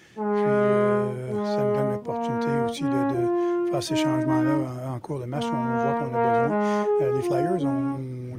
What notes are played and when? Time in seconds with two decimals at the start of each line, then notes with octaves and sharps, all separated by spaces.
0.18 G#3
1.29 G#3
2.03 A#3
2.78 C#4
3.14 F4
3.88 D#4
4.26 D#4
5.37 A#3
6.11 A#3
6.48 G#3
6.85 G#4
7.22 F4
7.59 C#4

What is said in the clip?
Puis, ça nous donne l'opportunité aussi de, faire ces changements-là en, cours de match. On voit qu'on a besoin. les Flyers ont,